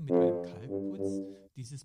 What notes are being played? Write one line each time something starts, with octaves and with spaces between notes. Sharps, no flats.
F2
G2
G2